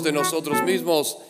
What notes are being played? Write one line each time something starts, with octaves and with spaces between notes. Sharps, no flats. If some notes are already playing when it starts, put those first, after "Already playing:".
Already playing: E3
F#4
F#3 A4
C4
B3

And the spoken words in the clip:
de nosotros mismos